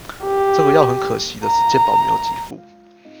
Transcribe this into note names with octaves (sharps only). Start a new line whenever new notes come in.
G4
A#5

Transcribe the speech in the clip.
这个药很可惜的是健保没有给付，